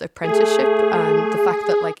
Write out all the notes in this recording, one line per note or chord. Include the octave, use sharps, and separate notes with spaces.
A3 G#4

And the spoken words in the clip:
apprenticeship and the fact that, like,